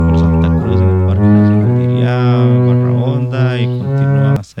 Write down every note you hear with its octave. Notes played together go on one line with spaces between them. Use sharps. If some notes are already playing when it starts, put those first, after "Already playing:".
Already playing: E2
F#2
G#2
B2
B2
C#3